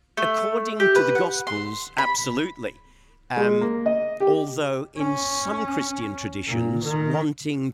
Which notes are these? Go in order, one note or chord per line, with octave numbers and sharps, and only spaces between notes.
A3
G4
B4
F#5
C6
B5
G#3
A#3
D#5
G4
C#4
A#2
D#3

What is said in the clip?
according to the Gospels, absolutely. Um, although in some Christian traditions, wanting